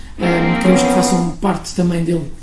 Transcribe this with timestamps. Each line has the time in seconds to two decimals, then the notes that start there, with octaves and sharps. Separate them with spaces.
0.22 G#2 F3 A#3 C4
0.64 B3 C#4